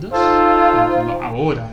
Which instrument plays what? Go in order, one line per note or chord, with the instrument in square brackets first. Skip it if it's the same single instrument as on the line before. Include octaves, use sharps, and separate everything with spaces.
[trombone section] D#4 [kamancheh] F4 [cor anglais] A4 [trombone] C5